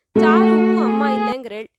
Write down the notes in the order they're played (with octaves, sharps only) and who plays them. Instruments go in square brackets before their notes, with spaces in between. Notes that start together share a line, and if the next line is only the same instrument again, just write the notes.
[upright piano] A3 [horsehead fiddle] F#4
[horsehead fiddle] G#4